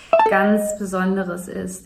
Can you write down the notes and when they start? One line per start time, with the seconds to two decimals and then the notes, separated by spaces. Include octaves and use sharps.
0.13 E5
0.19 A5
0.26 A4
0.32 D#5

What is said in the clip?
ganz Besonderes ist.